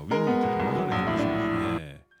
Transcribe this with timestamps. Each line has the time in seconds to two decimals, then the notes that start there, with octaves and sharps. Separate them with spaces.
0.11 G#3 A#4
0.27 B3
0.43 B2
0.60 C2
0.75 F#3
0.92 A#1
1.07 A2 E4
1.18 D4